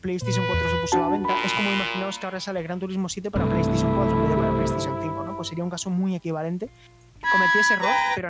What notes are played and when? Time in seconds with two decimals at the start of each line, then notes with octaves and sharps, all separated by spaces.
0.22 A#2 B4
0.54 E2
0.92 D4 F#4 A5
1.25 A#2 B5
3.36 B1 G2 C3 E3 A3 E4
7.24 B5 G#6
7.82 B4 G5 A#5